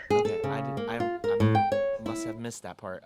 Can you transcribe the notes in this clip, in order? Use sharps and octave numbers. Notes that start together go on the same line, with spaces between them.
G#4
A4
C#3
A#3
F4
A#4
A2
G5
C#5
E4